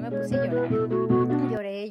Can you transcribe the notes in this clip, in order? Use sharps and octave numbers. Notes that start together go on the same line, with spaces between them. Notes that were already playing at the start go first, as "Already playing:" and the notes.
Already playing: B2 D4
G#3 C#5
B2 C#5
E4 B4
B2 A4
A3 F#4
B2 F#4
D4 F#4